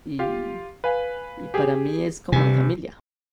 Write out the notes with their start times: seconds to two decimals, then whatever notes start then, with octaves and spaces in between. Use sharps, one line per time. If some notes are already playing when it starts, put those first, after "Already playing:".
0.19 F4 G4 F5
0.84 B4 F5 G#5
1.54 G4 G#4
2.32 G2 C3 G#5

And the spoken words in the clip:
y, y para mí es como mi familia.